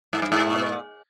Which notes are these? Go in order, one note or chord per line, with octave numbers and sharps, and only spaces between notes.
G#2
G2
G#2